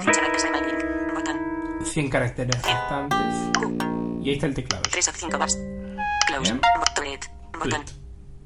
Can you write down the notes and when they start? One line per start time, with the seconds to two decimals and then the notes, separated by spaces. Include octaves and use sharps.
0.07 D#4 E4 A#4 B4
2.64 C3 G#3 B3
3.11 A#1 G4
3.80 D#3
5.29 G3 C5 B6
5.99 G#5
6.63 F5 A#5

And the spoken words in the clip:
100 characters mining. Botón. 100 caracteres Cien. restantes. Q. Y ahí está el teclado. 3 of 5 bars. Close. Bien. Tweet. Botón.